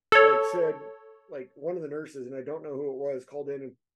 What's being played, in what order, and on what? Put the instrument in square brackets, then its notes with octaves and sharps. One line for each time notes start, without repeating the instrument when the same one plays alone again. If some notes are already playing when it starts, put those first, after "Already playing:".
[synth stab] A4 C#5